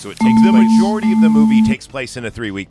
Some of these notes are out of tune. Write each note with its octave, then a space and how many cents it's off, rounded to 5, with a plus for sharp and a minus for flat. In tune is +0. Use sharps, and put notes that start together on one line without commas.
A3 +20
A3 -5